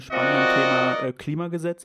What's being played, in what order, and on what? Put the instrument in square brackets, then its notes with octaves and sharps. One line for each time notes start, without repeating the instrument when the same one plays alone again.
[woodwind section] F3 C4 F#4 [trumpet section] A#4 D5 D#5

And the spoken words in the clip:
spannenden Thema äh, Klimagesetz